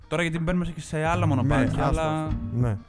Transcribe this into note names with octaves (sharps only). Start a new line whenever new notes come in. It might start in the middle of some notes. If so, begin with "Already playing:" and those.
G#2
C4 D#4
D#3
G2 A#3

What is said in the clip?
Τώρα γιατί μπαίνουμε και σε άλλα μονοπάτια, αλλά. Ναι.